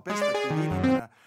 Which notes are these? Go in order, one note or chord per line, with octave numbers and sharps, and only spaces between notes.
G#3
D5
G#4
D#3
F#2
C4